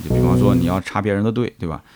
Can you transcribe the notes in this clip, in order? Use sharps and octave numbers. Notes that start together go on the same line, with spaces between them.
B1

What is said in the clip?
就比方说你要插别人的队，对吧？